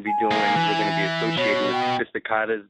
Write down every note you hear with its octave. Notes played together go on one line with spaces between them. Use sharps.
G#5
A#3 G#4
E3
B2 C#5
G5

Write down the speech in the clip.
to be doing we're going to be associating the sophisticadas